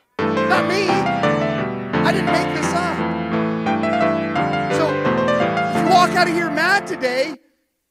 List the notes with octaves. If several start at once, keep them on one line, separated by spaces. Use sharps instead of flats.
G2 E3 A3 A4
C5
A2 E3 A3 D5
E2 C3 G3 G5
F5
E2 D3 A3 D5
E5
B2 G3
F2 D3 F3 A3
F2 D3 F3 F5
F2 E3 G3
F2 E3 A3
A2 E3 A3
G2 E3 A3 G5
E5
F5
G2 E3 A3 E5
F2 D3 G3 F5
F5
G2 D3 G3 B4
C5
E2 B2 A3 C5
C5
D5
A2 E3 G3 F5
F5
F2 D3 F3 A3 F5
E5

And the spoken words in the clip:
Not me. I didn't make this up. So, if you walk out of here mad today,